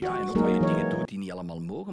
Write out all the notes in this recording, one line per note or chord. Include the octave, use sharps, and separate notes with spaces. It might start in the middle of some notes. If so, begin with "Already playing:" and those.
F#4
F#3 G#3 A#3 D#4 G#4 A#4
E3 C#5